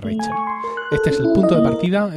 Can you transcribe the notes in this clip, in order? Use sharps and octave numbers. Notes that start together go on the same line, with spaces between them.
A3
G#5
C#6
C6
A#4
F#6
A4
C#4
E4
D#5
A#3
A#4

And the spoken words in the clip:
Rachel. Este es el punto de partida